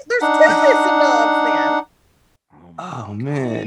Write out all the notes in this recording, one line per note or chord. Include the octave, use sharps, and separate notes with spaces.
D4 D#4 F#5